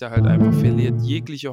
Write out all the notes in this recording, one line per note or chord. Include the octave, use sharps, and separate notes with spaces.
A2
E3
A3
D3
A#2